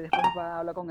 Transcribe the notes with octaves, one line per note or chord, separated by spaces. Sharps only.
G5
G#5
A#5